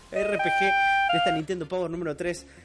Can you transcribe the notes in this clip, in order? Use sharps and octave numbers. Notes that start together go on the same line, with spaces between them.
D#5
G5
F5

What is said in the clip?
RPG de esta Nintendo Power número 3.